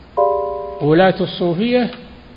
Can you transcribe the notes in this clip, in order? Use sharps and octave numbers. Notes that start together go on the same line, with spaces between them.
G4 G#4 D5 F5 B5 C6